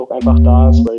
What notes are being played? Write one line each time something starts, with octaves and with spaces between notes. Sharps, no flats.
D#2